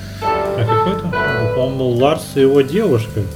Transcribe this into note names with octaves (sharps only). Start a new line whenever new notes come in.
F#2 E3 G3 A4
A4
F#2 E3 A3 B4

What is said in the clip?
А какой там фильм был? По-моему, Ларс и его девушка